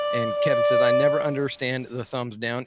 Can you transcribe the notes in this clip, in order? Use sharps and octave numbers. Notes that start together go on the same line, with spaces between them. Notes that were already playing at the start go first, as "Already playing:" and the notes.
Already playing: D5
D5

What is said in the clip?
And Kevin says, I never understand the thumbs down.